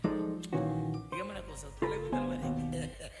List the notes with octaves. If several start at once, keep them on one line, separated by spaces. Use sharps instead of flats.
F3 G#3 D#4 A4 D5
A#2 D#3 E3 C#4 F#4
C5
C#3 F4 A4 A#5 B5
D2 B3 F4 C5 G#5
D#2 B2